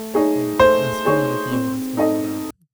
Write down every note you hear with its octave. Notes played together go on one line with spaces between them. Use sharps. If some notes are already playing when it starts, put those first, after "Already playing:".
Already playing: A3
D#4 G#4 C#5
A3 C5
D#4 G#4 C#5
C4
D#4 A4 D#5